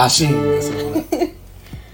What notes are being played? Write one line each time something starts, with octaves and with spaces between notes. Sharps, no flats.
D3 D4 A4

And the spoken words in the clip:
らしいんですよこれ。